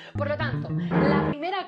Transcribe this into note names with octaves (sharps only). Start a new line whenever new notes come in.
G#2
A#2
D3
D#3
F3
F1 D#2 D#3 F3 G#3
G3